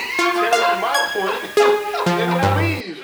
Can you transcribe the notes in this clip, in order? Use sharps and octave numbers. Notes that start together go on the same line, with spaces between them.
F4
F5
G#6
G#4
F3
G2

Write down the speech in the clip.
tell you my point, and then I leave.